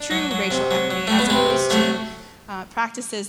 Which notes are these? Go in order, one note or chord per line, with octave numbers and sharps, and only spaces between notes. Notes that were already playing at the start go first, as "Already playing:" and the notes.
Already playing: D4
F#3
F#3
C3
F#3
F#3
F#3 A3
B3
C3 C4
C3
F#3 A3